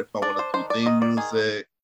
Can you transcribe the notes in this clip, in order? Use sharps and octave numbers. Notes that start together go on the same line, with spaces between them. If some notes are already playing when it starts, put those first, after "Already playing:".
D4 D5
C5
D#3 C5
D5
D#3 D#5
D5
D#3 G#4